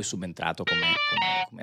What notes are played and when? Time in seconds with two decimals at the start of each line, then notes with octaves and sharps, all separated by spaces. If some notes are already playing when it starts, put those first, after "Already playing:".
0.68 A#4
0.83 E4
0.97 D5
1.18 F#5 A#5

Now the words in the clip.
è subentrato come, come- come